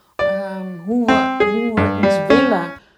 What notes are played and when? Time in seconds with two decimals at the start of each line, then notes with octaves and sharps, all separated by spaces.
0.19 D5
1.08 C4
1.40 G#4
1.77 G2
2.03 G3
2.30 C#4